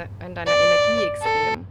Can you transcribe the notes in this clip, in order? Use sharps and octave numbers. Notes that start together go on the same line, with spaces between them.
D5
A4